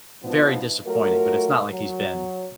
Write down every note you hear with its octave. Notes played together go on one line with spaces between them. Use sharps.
B2 F3 B3 D4 D#4 F4
F#3 A3 F4 F#4 A#4
F#3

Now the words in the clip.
very disappointing, but it's not like he's been